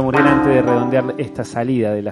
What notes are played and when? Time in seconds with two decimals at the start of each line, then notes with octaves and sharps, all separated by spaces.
0.14 D3 F3 C#4 D#4 A#6
0.67 G3 F#5